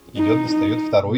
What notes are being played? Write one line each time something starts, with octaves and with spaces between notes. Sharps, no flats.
D#4
D#4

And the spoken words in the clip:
Идет, достает второй.